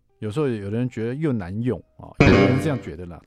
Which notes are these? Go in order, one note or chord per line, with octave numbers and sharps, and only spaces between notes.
C#3
F#2
G2